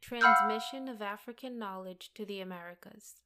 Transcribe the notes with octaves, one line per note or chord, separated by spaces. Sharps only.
F5 F#5 B5 E6 F6 G6